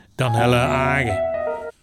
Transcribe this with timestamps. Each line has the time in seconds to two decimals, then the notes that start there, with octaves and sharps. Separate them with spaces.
0.25 G#5
0.37 E2 B2 F#3 F#5
0.62 E5
0.85 F#5
1.04 F#5
1.09 E5
1.34 D#5
1.47 A#4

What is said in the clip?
dan helle agen.